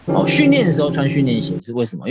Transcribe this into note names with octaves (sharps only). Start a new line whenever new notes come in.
D3 E3 F3 C#4 D#4 G4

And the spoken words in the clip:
好，训练的时候穿训练鞋是为什么？